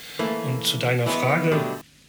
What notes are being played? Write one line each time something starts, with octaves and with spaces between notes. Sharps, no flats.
E3 A3 A#3 C#4
E3 G#3 B3
B2 D3 F#3 G3 A3 G4